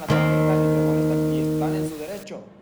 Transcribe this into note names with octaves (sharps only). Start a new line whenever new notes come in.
D#2 D#3 C4